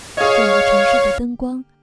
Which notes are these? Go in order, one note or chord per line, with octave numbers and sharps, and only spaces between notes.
G#4 C#5 D#5 F5